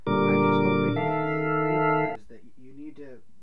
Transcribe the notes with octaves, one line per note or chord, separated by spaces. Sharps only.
A#2 D3 G3 A#4 D6
D#3 A4 E5 F5